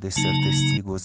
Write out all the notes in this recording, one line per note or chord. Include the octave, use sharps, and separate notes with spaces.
C#3 F#3 A#3 D#4 A5
A#5